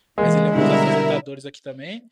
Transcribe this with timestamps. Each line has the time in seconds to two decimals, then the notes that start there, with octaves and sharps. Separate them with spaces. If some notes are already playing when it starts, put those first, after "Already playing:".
0.18 E3 G#3 A#3
0.55 B2 D3 G3 E4 A#4 E5